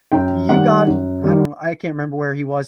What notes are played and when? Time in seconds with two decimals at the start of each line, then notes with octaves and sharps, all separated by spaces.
0.12 F#2 G5
0.49 D#3 G3 F#5
0.87 F#2
1.23 D#3 G3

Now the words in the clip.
You got I don't know, I can't remember where he was.